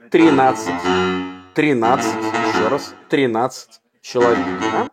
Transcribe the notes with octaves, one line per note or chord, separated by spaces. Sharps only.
A2
F#2
A2
F2
F#2
F#2
A#2
A2
A2
A#2
A2
F#2
F#2
F2
F#2
A2